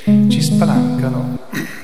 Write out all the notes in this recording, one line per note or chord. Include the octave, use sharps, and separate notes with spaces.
C3 G#3
B3
D#3
G#3
D#3
B3
C3